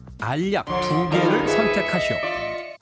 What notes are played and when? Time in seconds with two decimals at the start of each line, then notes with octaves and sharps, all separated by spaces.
0.67 D3 F3 C6
1.11 D#3 F#3 G3 D#4 F4 A4 A#4
1.45 G#2 G#4 B4 E5 C#7
1.91 D#5
2.23 F4 D5